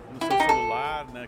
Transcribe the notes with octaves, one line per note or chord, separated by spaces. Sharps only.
E4
G4
D#4
A4